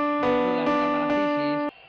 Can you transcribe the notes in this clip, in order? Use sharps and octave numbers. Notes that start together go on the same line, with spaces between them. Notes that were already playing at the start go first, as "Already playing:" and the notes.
Already playing: D4
B3
D4
D4